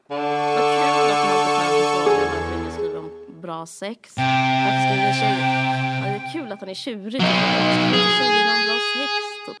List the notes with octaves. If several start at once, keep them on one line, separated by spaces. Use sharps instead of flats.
D3 A4 C#6
E2 G#4
C3 G5
F#3 D#4
G#4